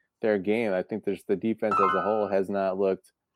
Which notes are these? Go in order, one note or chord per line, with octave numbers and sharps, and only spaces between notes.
E6
D#6
C6
F#6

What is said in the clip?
their game. I think there's the defense as a whole has not looked